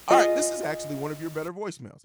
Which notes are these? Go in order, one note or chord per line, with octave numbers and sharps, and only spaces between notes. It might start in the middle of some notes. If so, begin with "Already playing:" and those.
F4 G#4 D#5